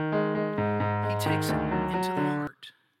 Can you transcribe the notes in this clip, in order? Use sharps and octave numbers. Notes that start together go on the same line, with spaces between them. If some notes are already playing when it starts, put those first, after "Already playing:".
Already playing: D#3
G#3
G#3
G#2
G#2
G#3
D#3
D2
F#3
F#3
D3